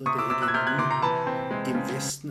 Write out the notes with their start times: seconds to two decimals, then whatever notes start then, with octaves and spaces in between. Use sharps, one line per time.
0.06 C3 C#6 D#6
0.18 D6 E6
0.30 C3 D6 E6
0.42 E6 F#6
0.48 G#6
0.54 C3 F6 G6
0.67 F#6 G#6
0.78 C3 C6 D6
0.90 A#5 C6
1.02 E3 A5 B5
1.27 C4
1.51 G#3
1.75 C#3